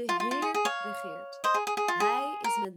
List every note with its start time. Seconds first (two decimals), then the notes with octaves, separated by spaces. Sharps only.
0.09 F4
0.20 F4
0.31 F4
0.42 G#4
0.54 G#4
0.65 C#5 F5
1.44 C5 D#5
1.54 G#4
1.67 G#4
1.77 G#4
1.88 F4
2.00 G#4
2.44 A#4